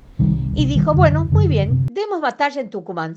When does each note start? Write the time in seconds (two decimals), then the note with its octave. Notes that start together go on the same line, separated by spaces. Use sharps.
0.19 C2 C3 D#3 G3
0.57 C2 C3
0.75 D#3 G3
0.94 F#2 D3
1.32 F#2 D3
1.70 C3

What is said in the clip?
Y dijo, bueno, muy bien, demos batalla en Tucumán.